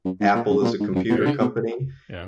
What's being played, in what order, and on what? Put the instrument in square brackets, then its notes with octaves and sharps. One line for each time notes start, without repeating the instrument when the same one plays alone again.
[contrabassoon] F#2
G#2
A#2
F#2
B2
A#2
G#2
F#2
B2
D3
B2